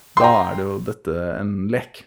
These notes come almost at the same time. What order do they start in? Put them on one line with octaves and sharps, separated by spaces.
C6 G5 A#5